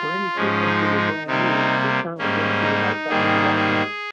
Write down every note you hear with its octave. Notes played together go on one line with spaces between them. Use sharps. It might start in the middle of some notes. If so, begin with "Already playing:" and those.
Already playing: F4
G#2 F3 G#3 C#4
D#4
D#4
C3 G3 A#3 D#4
G#2 G3 A#3 C#4
D#4
G#2 D#3 G3 A#3 G#4
G#4